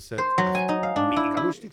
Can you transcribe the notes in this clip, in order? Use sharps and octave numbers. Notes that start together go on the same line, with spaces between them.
C5
F#3
G#5
D#4
F5
D4
E4
E4